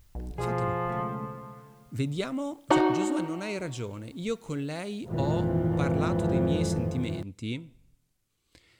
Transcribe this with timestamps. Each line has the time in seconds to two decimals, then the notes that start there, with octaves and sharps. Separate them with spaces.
0.15 B1
0.38 B2 F3 G#4
0.89 C#2 A3
2.70 D#4 F#4 F#5 A#5
5.07 G#1 F2 A#2 E3 F3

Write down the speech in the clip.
fatelo. Vediamo, cioè Giosuè non hai ragione, io con lei ho parlato dei miei sentimenti,